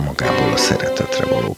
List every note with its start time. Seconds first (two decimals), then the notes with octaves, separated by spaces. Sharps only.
0.20 B2 G3 C4 D4 F#4 C5
0.49 B4
0.78 C4 C5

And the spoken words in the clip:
magából a szeretetre való